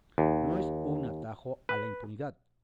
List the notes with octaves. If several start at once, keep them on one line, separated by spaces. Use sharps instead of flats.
D#2
B4